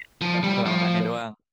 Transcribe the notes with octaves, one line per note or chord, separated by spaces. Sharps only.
F3
G3
F3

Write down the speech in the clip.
Bukan lawakannya doang.